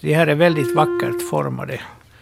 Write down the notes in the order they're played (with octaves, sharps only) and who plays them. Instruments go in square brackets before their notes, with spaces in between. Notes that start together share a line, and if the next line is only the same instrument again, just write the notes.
[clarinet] F4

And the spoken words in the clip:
De här är väldigt vackert formade.